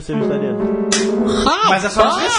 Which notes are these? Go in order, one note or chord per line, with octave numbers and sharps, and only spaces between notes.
A3
F#3 G#3
G3 A3
G3 A3
G#3 A#3
A3 B3
G#3 A#3